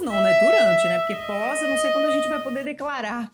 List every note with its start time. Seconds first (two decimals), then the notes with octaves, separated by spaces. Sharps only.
0.13 E5
1.16 D#5